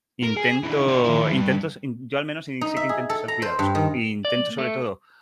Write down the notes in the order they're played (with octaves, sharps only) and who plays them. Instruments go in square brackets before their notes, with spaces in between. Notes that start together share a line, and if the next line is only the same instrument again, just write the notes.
[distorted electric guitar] A#4
G#4
D3 E3
D4 C5
D#2 E4
G2
[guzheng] D#4
E5
G#4
A4
A#5
C5
G2
D#3
[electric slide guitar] D5
A3